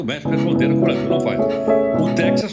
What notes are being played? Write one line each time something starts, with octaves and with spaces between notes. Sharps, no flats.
C#3 G#3 B3 E4
C#3 G#3 B3 E4
B3 F#4 C#5 E5
B3 F#4 C#5 E5
A3 C#4 G#4 C#5 E5
A3 C#4 G#4 C#5 E5
B2 G#3 C#4
B2 G#3 C#4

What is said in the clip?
o México faz fronteira com o Brasil. Não faz. O Texas